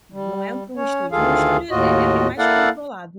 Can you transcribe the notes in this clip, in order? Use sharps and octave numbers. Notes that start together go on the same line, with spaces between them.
G3
C#4 C#5
D2 D#3 F4 G#4 A4 F5
D#2 A2 F4 F#4 D#5
A#3 E4 A4 D5 F5 F#5